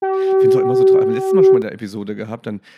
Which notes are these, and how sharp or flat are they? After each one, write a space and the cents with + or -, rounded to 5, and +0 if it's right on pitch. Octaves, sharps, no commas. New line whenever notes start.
G4 -40